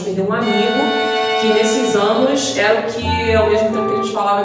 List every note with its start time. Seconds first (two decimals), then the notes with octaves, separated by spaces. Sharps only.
0.42 A3 F#5
3.02 F2 F#4 A5
3.38 F#4 A#5
3.52 C#5 E5
3.69 G4 G5 D6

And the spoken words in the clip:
perdeu um amigo que nesses anos era o que, ao mesmo tempo que a gente falava